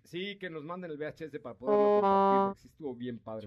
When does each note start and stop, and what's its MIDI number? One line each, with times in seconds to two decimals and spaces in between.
1.67 2.02 56
2.03 2.48 55